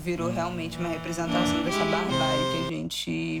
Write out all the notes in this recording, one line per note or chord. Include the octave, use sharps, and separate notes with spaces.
A#2
E3
E3 A#3 D4
G#3 E4 G4
C3 C5